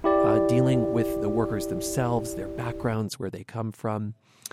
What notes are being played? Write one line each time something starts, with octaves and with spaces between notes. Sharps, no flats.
E4 G4 D5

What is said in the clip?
uh, dealing with the workers themselves, their backgrounds, where they come from.